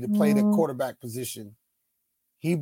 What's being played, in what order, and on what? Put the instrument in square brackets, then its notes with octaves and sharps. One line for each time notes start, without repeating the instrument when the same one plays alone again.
[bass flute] G#3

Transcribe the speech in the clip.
to play that quarterback position, he'd